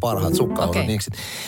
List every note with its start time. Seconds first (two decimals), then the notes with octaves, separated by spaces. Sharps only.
0.12 D#3
0.22 E3
0.32 F#3
0.40 G#3
0.50 A3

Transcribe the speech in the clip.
parhaat sukkahousuniksit.